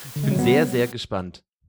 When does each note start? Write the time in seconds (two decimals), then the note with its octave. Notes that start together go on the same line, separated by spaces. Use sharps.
0.16 D3
0.24 G#3
0.31 F#3
0.39 B3